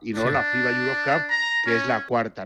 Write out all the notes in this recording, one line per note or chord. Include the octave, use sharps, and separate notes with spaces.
D4
A#5
C#4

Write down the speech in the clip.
y no la FIBA Eurocup, que es la cuarta,